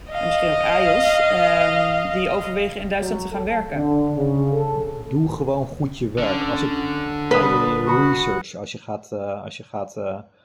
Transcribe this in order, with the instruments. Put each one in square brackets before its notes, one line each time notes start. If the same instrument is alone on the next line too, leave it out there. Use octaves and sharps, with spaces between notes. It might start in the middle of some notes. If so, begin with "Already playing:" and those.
[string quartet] D#5 F5
[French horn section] F#3
A4
D3
C#3
A4
[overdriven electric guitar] D3 [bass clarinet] C#4
[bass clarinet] G3 [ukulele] B4 [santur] B5 D#6
[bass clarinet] F#4 [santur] B5 C#6